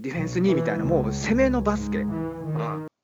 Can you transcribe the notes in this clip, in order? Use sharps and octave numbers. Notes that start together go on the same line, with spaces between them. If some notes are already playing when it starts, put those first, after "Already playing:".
B1
E3
C#2
C#2
G#2
E3
D#3